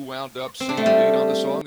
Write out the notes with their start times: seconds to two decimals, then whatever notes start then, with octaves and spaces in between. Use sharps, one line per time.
0.60 C4
0.69 D4
0.77 A3
0.86 G3